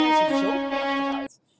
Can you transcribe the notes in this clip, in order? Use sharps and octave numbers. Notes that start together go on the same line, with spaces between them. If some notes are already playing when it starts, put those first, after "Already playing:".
Already playing: D#4
C#4
C#4